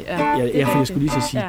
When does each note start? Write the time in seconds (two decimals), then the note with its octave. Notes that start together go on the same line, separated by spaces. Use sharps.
0.17 A3 D4 A4
0.63 B2 B3 D4
1.08 B2 B3 D4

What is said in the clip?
Ja, Ja, det er ja for jeg rigtigt. skulle lige til at sige, ja.